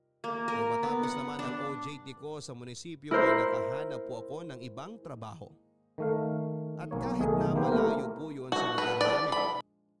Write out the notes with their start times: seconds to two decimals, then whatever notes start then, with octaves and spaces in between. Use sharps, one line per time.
0.24 A#3
0.48 A#4
0.83 B3
1.03 F#5
1.39 D4
3.11 E4 A#4 C5
5.98 D#3 A3 F5
6.91 B1 A#3 C#5
7.19 B1 D#3 A3 G#4
7.55 A#3 B3 G4 C5
7.72 A3 E4 A#4
8.52 F#4
8.78 B4
9.01 D5
9.32 B5